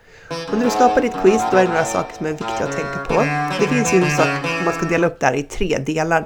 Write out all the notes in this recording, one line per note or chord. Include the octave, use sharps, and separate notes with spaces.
E3
F#2
G#2
F#2
G#2
A2
B2
A2
A2
C#3
E3
D3
F#3
E3
D3
E3
D3
C#3
E3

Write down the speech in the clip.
Och när du skapar ditt quiz, då är det några saker som är viktiga att tänka på. Det finns ju i huvudsak, om man ska dela upp det här i tre delar